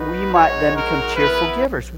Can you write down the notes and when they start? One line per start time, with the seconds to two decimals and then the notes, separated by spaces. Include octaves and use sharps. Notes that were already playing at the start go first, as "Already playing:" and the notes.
Already playing: B3 D#4 F#4 B4
0.33 G#3 D#4 F#4 C#5
0.75 A#4
1.15 B3 E4 B4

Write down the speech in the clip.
we might then become cheerful givers.